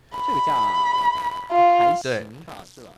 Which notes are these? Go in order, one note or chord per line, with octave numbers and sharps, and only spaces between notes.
B5
F4